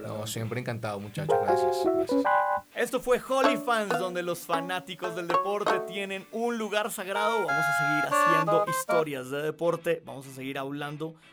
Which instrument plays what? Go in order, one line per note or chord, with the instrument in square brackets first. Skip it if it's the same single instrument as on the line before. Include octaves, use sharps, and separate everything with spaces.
[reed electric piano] D#3
G#4 A#4 C5 F5 G5
F#4 G4 C5 F5 G#5
E4 F#4 E5
C#4 B4
D5 G5 G#5 B5 C6 F#6
[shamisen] D4 C#5 E5
B3 F5
C#4
A3
F#3 C#5
A3 F#4 D#5
[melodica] A#4
F5 G#5
D4 C#5 D5 A5
G#3 G#4
C5
G#3 A#3 A#4